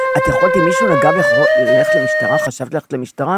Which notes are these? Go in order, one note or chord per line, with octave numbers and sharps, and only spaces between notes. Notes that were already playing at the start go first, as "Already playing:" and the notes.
Already playing: C5
C#5
D5
D#5
D#5
D#5